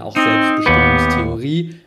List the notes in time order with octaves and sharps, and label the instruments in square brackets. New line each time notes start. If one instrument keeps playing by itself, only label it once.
[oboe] C4 [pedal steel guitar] D#4
[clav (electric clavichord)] D#2 B4 [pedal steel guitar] B3 F#5 [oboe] G4